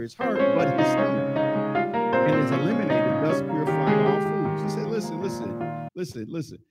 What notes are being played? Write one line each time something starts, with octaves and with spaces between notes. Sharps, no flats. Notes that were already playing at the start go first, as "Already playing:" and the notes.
F3 C4 C5
C5
G#3 C#4 C#5
C3 F4 F5
C3 D#4 D#5
G#3 C#4 C#5
C#3
C#3 D#4 D#5
G#3
G3 F4 F5
A#3 A#4
A#2 C4 C5
A#2 C4 C5
F3 C#4 C#5
G#3
C#3 D#4 D#5
C#3
G3 C#4 C#5
A#3
D#3 G4
D#3 G#3 G#4
G#3 G4
D#3
D#3
G#3
F3
A#3
A#2
A#2
D#3 F4